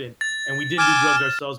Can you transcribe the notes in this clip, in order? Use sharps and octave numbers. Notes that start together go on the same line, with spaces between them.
A6
G#5 D6 F6 E7